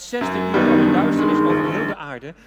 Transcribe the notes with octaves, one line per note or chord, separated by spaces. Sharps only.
F#2
D#3 G3 B3 D#4
G2
D#3 G#3
A#1